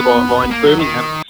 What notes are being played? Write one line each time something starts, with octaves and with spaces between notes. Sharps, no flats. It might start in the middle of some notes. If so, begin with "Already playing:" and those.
Already playing: B3
A#3
F#3
D#3